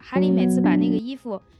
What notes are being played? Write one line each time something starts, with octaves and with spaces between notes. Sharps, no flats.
F#3
B3
D4